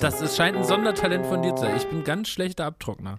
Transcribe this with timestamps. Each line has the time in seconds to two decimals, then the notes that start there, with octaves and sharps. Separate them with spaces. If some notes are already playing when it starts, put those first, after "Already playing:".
Already playing: C3
0.13 G#4
0.24 G4
0.38 G#4
0.53 B2 G4
0.68 G#4
0.83 G4
0.98 G#4
1.13 C3
1.66 G#4
1.73 G4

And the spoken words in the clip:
Das, das scheint ein Sondertalent von dir zu sein. Ich bin ein ganz schlechter Abtrockner.